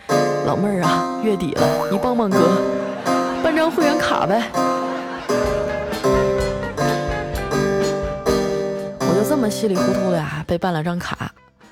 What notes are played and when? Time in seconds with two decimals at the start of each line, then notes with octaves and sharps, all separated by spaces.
0.09 D3 F3 G#3 B3 D4
0.83 F3 C4 D#4
1.57 D#3 B3 D4
2.32 B2 G3 C4 D#4
3.06 F3 C4 D#4
3.80 F3 B3 D4
4.54 F3 C4 D#4
5.29 B2 G#3 D4
6.04 C3 G3 C4
6.78 D3 F3 B3
7.51 D3 G3 B3
8.26 D#3 G3 B3 D4
9.01 C3 G3 D4
9.75 B2 B3 D4